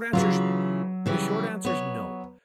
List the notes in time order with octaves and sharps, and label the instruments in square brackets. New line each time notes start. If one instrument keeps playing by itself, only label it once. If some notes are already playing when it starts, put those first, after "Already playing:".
[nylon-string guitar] C#3 E3 F4 [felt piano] F#3
[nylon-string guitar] C#3 E3 G3
B3 C#5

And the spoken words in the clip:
short answer is the short answer is no